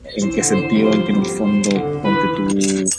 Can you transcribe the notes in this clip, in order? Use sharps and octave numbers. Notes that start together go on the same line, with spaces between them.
E3 C5
D3
C5
E3
G3
F3 C5
G3
C5
D3
E3 B4
E3